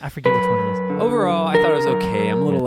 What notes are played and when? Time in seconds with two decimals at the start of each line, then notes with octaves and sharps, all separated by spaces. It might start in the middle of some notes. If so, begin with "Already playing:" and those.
0.25 F#2 B4
0.58 F#2
0.90 D3
1.22 F#2
1.54 D3 A#4
1.86 F#2
2.19 F#2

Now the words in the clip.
I forget which one it is. Overall, I thought it was okay. I'm a little Yeah.